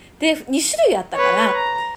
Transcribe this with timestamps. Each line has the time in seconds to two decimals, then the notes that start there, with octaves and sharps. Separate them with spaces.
1.16 B4 C#5
1.55 A#5